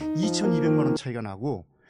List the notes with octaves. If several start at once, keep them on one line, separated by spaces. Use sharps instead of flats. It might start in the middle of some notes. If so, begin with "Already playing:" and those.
D#4
F3
A#3
D#3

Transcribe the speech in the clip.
2,200만 원 차이가 나고